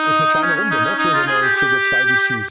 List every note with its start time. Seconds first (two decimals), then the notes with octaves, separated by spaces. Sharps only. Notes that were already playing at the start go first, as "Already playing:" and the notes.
Already playing: D#4
0.34 D#4
0.43 C#4
0.56 C#4
0.71 D#4
0.85 C#4
0.99 D#4
1.14 F4
1.27 G#4
1.42 G4
1.56 G4